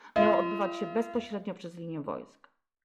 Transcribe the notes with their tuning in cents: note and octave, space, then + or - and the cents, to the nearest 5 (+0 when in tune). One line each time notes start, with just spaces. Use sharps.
F4 -35 D#5 +35